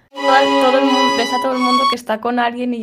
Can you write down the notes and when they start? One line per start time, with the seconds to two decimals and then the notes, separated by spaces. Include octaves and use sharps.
0.17 C#4 G#4 B5
0.88 B5
1.57 C#6